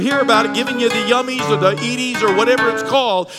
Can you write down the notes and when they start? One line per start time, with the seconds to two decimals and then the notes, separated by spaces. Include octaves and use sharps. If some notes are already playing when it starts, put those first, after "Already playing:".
0.11 C#4
0.34 G#3
0.67 B4
0.90 G#4
1.39 D3
1.77 C#5
2.14 D#4
2.28 C#4
2.58 A3